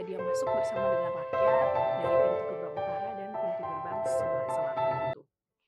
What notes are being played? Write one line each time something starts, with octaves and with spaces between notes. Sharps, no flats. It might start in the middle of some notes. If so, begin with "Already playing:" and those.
Already playing: A4
C5
E5 A5
C5 E5
C5 E5
E5 A5
D5 G5
E5 A5
C5 E5
A4 D5
D5 G5
E5 A5
G5 C6
E5 A5
C5 E5
C5 E5
E5 A5
E5 A5
E5 A5